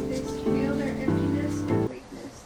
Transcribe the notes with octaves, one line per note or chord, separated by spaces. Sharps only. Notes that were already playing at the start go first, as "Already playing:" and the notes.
Already playing: D2 C3 G3 A4
A4
F2 D3 A3 G4
G2 E3 A3
A2 E3 G3 A4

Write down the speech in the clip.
They feel their emptiness and weakness.